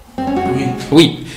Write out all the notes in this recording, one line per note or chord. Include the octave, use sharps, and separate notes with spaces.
C4
C#4
F#4
G#3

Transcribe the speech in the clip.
Oui. Oui.